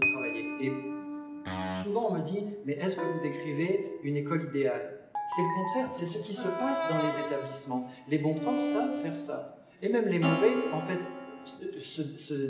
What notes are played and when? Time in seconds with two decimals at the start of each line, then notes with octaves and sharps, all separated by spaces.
0.02 D4 D#7
1.47 F#2
2.98 D#4 F4 B4 A6
5.15 G#5
5.32 B5
5.50 A#6
5.64 A5
6.41 E4
8.35 D4
10.22 C4 C#4 E4 F4 C#5 D5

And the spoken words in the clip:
travailler. Et souvent on me dit, mais est-ce que vous décrivez une école idéale? C'est le contraire, c'est ce qui se passe dans les établissements. Les bons profs savent faire ça. Et même les mauvais, en fait, se,